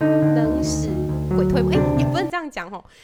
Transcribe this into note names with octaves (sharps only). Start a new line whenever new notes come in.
D3 D#4
D3
D2
D2
D2
D2
F#3
D2
C3 D4
C3